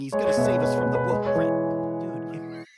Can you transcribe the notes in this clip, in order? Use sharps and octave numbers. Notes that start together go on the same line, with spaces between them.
G#3 C#5
C#5
B2 E5
B4
C#5
G#3 B4
B4
B2
B4
G#3 B4
C#5
E3